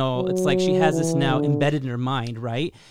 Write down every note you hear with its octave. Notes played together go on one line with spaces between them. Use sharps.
F#3
E3
D3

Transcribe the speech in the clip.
all. It's like she has this now embedded in her mind, right?